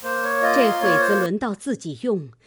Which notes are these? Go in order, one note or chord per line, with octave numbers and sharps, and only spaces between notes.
A#3 C5
C#5
F4 D#5
C6
A#3 C#5
C5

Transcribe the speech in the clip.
这会子轮到自己用，